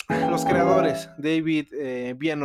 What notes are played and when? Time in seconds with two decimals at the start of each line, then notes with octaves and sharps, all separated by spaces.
0.10 E3 A#3 C#4 G#4
0.22 G5
0.46 E3 G3 C#4 G5
0.59 F5
0.67 C#5
0.71 E5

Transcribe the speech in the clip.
Los creadores, David eh,